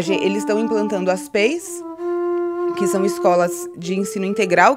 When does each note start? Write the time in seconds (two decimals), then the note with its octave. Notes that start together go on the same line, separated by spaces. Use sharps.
0.04 E4
0.12 D4
1.35 E4
1.58 G4
1.66 F4
1.81 E4
1.96 F4
3.82 G4
3.97 A4
4.13 A4
4.28 A4
4.44 G4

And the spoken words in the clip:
eles estão implantando as PEIs, que são escolas de ensino integral,